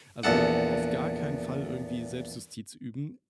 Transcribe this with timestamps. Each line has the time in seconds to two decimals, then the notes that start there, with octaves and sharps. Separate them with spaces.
0.23 A#1 E2 A4 F#5